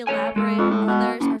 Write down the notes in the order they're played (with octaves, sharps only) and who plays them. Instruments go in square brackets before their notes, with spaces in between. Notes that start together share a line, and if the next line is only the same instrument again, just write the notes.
[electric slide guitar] A3 C#5 G#5
G#3 A4
[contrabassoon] F2
A2
B2
F#1